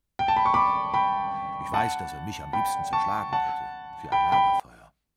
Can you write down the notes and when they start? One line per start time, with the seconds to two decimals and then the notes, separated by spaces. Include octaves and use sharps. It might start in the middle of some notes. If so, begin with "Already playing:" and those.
0.19 G5
0.28 A5
0.37 B5
0.46 C#6
0.54 B5 D6
0.94 G5 B5
1.74 F#5 A5
2.53 G5 B5
2.93 A5 C#6
3.33 F#5 A5
4.12 G5 B5
4.32 G5 B5